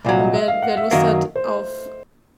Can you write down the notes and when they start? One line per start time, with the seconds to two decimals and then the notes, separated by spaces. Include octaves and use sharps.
0.05 C2 A#2 F#3 D5
0.19 D#5
0.34 E5
0.48 F5
0.62 F#5
0.77 E5
0.91 F#2 D#3 F#3 A#3
1.36 C5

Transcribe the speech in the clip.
Und wer, wer Lust hat auf